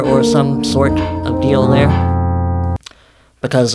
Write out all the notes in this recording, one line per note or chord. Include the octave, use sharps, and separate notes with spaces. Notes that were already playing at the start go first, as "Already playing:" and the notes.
Already playing: D3
A#3
A#3
A#3
D3
F2
D#4
D#4
D#4
C4
G#3
B2
F2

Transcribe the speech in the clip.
or some sort of deal there. Because,